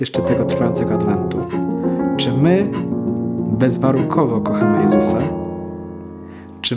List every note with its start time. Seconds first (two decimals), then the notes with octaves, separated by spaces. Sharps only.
0.14 F2 C5
0.24 C#5
0.31 C#3 C5
0.43 F2 C#5
0.52 C5
0.61 F3
0.76 F2 G#4
0.92 F3 G#4
1.07 C#3 F#4
1.22 F2 F#4
1.37 F3 F4
1.53 F3 C#4
1.69 F3 A#3
1.83 F3 C4
1.99 F3 C#4
2.15 C#3
2.31 F#2
2.46 C#3
2.61 A#2
2.76 F3
2.91 A#2
3.07 A#2
3.22 F3
3.38 F3
3.53 A#2
3.69 F3
3.84 D#3
3.99 D#3
4.15 D#3
4.30 G#2
4.46 G#2 D#4
4.61 G#2 F4
4.77 D#3 F#4
4.92 D#3 C#5
5.07 F2